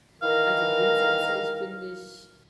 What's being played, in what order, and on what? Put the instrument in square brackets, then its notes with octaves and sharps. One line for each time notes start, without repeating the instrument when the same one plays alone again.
[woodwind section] D#3 E3 A#4 [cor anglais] F5